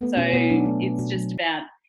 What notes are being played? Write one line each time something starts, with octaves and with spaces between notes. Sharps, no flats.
A3 B3
B2 C#4
B2 B3
F#3 D4
A3
B2
B2
F#3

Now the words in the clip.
so it's just about